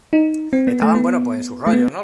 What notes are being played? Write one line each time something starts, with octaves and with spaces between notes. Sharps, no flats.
D#4
C4
B3
A3
B3
A3
B3